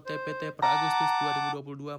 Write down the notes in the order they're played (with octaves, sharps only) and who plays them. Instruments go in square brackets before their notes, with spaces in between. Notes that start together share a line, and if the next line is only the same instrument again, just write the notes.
[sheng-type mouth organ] C5
[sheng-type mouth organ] F#5 A5 D6 [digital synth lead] A#5